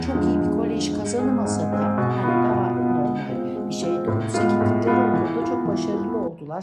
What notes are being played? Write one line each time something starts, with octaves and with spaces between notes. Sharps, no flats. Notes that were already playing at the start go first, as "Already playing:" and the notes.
Already playing: E2
D3 F3 G#3
E2
D3 F3 G#3
G#2
G#3 C4 G#4
G#2
G#3 C4 G#4
B2
B3 F4
B2
B3 F4
G#3
C4 F4
G#3
C4 F4
A2
G#3 B3 F4
A2
G#3 B3 F4
E3
B3 F4 A4
E3
B3 F4 A4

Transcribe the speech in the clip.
çok iyi bir kolej kazanamasa da hani daha normal bir şey de olsa gittikleri okulda çok başarılı oldular,